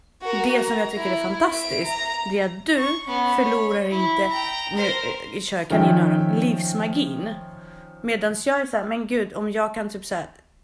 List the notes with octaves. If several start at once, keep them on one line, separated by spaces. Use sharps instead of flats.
F#4 A#4
A#5
E4
E5 D7
A#5
C#6
B3 C#4
C#5
E4
G5 A#5
A#4 C5
D#3 F3 C#4 E5 G5